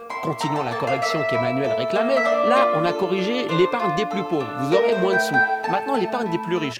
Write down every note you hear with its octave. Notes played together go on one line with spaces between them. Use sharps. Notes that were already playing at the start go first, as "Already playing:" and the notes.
Already playing: A#3
E4 C6
A4 A#5
A5
A#3 A5
F5
A#3 E5
E4
A4
A#3
E5
D4 D5
F4
A4
D4
D4 C5
F4
A4
D4
A3 A#4
C5
E4
G5
A4 G5
A3 A5
A3 A5
E4
A4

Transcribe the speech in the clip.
continuons la correction qu'Emmanuel réclamait. Là, on a corrigé l'épargne des plus pauvres. Vous aurez moins de sous. Maintenant, l'épargne des plus riches.